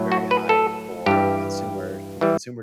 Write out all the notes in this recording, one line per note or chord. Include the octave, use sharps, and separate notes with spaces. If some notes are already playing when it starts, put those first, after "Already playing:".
Already playing: A2 F#3 A3
F#4
B4
A4
G2 E3 G3 G4
E3 G3